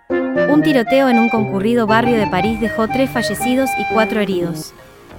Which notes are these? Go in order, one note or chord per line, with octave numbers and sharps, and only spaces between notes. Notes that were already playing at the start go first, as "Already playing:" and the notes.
C4 F4
F3 D5
D#3
D#5
F5
G5
C3
C3 A5
D3 G5
D3
D#3 A5
G5
D#5
D3 G5
D#5
A3 G5
G5
G3
F3
D#3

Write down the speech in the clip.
Un tiroteo en un concurrido barrio de París dejó tres fallecidos y cuatro heridos.